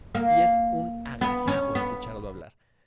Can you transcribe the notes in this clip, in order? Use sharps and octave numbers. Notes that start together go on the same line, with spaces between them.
A#3
B3
C#4
B3